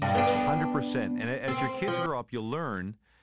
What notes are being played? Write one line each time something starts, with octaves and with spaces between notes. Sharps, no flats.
G2
B3 D4
C4
F3